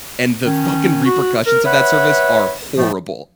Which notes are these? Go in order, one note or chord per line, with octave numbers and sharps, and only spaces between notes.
D#3 C#4
F#4
A#4
B4 C#5 E5 F#5 B5
A2 F3 A3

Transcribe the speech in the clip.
and the fucking repercussions of that service are horrible.